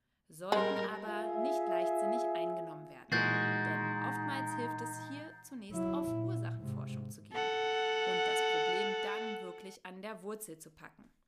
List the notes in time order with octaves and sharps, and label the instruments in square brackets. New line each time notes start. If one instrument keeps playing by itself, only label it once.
[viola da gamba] G3 A#4 [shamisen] G#3
[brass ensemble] F4 G#4 E5
[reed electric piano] A#2 E3 [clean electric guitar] G#3 F#4 [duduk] D#4 [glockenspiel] G6 A6 C7
[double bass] F#3 E4
A#2
G#2 C3
[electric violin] A4 F#5